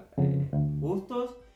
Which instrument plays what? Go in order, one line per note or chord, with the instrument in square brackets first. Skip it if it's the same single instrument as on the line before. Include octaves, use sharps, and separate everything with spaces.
[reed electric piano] F2 C#3
D2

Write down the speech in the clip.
eh, justos